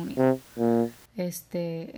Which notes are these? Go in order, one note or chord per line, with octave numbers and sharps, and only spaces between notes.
C3
A#2